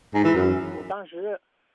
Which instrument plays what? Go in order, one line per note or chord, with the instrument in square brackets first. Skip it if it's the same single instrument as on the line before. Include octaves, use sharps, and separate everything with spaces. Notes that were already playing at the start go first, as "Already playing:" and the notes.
[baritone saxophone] G#2
E3
F#2